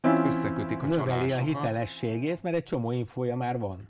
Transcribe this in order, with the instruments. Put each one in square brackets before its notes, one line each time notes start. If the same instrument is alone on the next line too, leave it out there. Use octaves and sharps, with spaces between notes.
[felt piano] E3 C4 C#4 E4 F4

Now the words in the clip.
összekötik a Növeli csalásokat. a hitelességét, mert egy csomó infója már van.